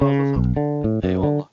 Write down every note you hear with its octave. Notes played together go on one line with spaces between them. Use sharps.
C#3
B1
D3
A2
F#2
D3